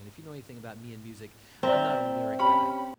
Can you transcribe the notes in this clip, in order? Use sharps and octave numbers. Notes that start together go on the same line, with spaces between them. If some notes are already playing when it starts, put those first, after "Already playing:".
C4 D5 E5 A#5
C#4 G4 B5